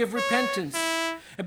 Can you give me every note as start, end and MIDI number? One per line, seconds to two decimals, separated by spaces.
0.16 0.57 73
0.75 1.15 64